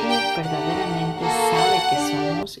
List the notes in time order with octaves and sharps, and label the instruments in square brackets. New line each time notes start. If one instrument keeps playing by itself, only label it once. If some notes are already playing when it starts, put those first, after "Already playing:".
Already playing: [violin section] A#3 D4 G4
G5
A3 D#4 G4 F#5
A#3 F#4 A4
F#5
D4 G4